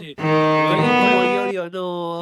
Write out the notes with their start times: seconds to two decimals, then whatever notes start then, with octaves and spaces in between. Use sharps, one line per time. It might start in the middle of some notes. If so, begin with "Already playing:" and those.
0.21 D#3
0.82 B3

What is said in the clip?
sí, Pero hay como como una, Iorio, no.